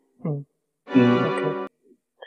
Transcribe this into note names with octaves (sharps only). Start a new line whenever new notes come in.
G3 C#4 F#4 B4 D5